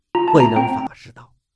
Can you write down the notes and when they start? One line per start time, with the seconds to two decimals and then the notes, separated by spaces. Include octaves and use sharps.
0.15 F4 A#5
0.28 A5
0.35 A3
0.40 A#5
0.56 C4 G5